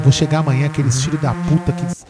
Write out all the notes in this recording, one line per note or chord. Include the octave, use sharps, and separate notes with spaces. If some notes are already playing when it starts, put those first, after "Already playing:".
Already playing: D#3
A#2
C3
D3
D#3
F3